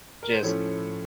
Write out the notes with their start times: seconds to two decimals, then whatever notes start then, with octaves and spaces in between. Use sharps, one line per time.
0.23 A#4
0.32 C5
0.43 A2 F3 A3 C#4 C#5